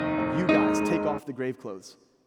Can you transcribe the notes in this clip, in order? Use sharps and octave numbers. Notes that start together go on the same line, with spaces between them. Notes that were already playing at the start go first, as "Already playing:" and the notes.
Already playing: F1 D#2 D#3 D#4
F1
G#3 D#4
G#3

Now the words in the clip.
and you guys take off the grave clothes.